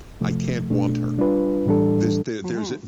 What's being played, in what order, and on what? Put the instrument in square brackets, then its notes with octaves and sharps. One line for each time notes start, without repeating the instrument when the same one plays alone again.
[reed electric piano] C3 F3 A3
B2 A3 D4
G3 D4 F4 B4
A2 E3 G3 D4 A4